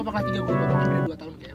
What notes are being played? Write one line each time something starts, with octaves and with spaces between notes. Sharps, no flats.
B2 D5
C#3 G3 B3 B4 C#5 E5
C#3 F#3 B4 C#5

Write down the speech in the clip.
2 apa kelas 3 gue lupa. Pokoknya beda 2 tahun kayak.